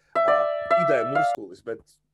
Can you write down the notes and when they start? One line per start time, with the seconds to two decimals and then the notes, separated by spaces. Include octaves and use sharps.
0.15 E5
0.28 D5
0.71 E5
1.15 F5